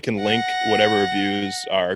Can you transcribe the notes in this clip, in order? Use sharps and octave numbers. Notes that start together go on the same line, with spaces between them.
F#5 A#6